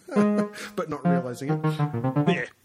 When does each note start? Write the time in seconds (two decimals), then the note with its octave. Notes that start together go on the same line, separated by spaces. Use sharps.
0.16 G#3
1.05 F3
1.49 D#3
1.63 D#3
1.79 D3
1.93 A#2
2.04 C3
2.16 D3
2.26 F3